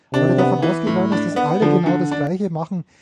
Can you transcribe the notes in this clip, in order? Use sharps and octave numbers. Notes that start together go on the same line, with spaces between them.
C3 D4
B3
E3
A2
D4
B3
D3 F3
D3
D4